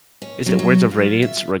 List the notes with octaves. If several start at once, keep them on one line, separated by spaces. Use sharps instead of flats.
C#4
F#3
F#3
F4
E5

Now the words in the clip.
is it Words of Radiance